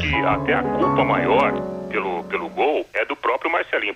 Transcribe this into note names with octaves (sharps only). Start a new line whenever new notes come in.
C#3 G#5 B5
D2
B3
G#3
C#3 A5 C#6
D2
B3 D5
G#3
F#3 D5